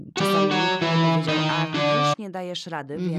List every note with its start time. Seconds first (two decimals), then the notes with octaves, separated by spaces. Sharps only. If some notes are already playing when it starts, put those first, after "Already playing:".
0.17 F#4
0.20 G3 G4
0.51 F#3 F#4
0.82 E3 E4
1.28 D#3 D#4
1.74 D3 D4